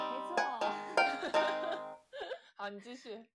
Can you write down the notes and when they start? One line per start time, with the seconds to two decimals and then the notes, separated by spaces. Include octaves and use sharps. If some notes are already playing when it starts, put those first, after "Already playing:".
Already playing: G3 C4 D#4
0.37 F#5 G#5
0.61 D#3 G#3
0.97 F5 G5
1.34 D#3 G#3 C4 D#4